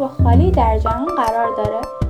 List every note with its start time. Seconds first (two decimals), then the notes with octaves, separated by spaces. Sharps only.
0.19 F2
0.44 C#2